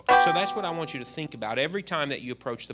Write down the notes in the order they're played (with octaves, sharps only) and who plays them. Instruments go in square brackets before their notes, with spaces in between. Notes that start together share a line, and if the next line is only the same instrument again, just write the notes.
[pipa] B3 F#4 G4